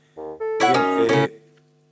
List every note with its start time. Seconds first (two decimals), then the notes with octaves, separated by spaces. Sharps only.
0.17 D#2
0.40 A4
0.60 E4 C#5 F#5
0.74 F#2 C#4 D#4
1.09 C#3 C#4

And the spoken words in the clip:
Bien, eh,